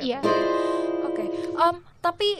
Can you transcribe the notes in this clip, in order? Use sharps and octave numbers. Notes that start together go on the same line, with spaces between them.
E4 F4 G#4 C5 D5 D#5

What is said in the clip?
Iya. Oke. Em, tapi